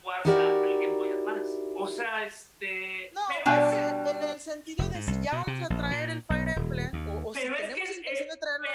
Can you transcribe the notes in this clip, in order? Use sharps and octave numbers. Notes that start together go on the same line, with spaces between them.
D#4 E4 F#4 G4 A#4 D5
B2 G3 D4 G5 G#5
F1
G#2
C2
B2
C3
A#1
A#2
B1
D#1
D#2